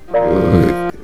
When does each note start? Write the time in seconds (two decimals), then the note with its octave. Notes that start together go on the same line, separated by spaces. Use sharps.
0.13 F3 A#4 D5 F5 A#5